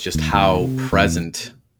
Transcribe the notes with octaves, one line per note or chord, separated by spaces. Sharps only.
D#2
D#2
C3
E2